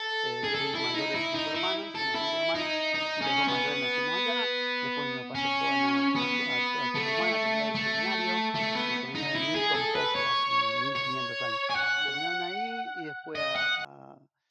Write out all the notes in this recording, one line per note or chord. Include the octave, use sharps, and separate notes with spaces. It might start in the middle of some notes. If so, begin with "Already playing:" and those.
Already playing: A4
G#4
A4
E4
D#4
E4
D#4
E4
A4
E4
D#4
D#4
C#4
B3
C#4
B3
A3
A3
A3
B3
D#4
E4
G#4
A4
B4
C#5
C#5
G#5
F#5
D#5
F#5